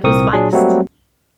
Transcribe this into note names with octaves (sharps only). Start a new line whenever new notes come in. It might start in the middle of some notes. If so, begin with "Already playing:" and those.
C2 A#2 C4 A#4 C#6 D#6
A#2 F#3 D4 G#4
F#3 G3 A3 A#3 C4 F#4